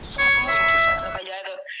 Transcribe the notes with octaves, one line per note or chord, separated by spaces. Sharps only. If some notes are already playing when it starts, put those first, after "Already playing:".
C#5
E5